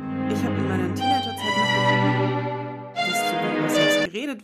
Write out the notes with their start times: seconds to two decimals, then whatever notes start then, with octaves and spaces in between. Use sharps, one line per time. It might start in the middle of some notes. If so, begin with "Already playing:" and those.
Already playing: G2 D#3 G#3 C4
1.01 G5
1.40 B2 G3 D4 B5
2.96 D#3 G#3 B3 D#4 F5
3.74 D5